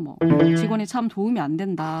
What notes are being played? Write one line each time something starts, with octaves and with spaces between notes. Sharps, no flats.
E3
D3
E3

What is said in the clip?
뭐 직원이 참 도움이 안 된다.